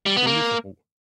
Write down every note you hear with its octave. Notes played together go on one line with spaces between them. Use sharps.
G3
B3
A#3